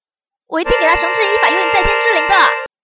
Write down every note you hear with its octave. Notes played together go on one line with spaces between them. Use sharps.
A#4 C5 D5 A5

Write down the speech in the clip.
我一定给他绳之以法，有你在天之灵的。”